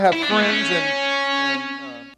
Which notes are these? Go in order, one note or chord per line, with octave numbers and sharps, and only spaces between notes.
E4
D4
B3
A3
C#4